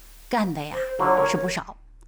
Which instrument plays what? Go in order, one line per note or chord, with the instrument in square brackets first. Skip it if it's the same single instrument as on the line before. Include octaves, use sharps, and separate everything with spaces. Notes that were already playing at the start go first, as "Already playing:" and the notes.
[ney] C5
[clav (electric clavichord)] D3 F#3 F4 [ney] C#5
[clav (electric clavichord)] A#4